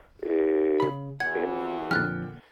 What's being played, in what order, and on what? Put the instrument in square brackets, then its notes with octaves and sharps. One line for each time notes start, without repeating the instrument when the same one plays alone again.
[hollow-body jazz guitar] C#3 B5
[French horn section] E2 E3 F#4 [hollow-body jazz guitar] F#5 [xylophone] G#6
[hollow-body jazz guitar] F2 [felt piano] A#2 D3 G5 [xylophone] F6 F#6 A6